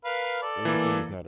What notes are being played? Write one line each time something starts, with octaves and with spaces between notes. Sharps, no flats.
A#4 B4 F5
A4 D5
E3 A#3